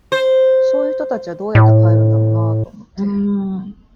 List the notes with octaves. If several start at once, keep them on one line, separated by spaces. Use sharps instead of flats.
C5
A2